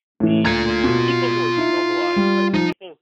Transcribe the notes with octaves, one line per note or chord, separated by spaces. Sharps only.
A2 E3
D2 F4 A#5 G#6
B2
D#4 E4
G3
F3 D#4